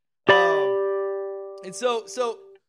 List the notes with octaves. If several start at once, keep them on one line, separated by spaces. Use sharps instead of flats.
G4 D5 B5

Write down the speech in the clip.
Um, and so so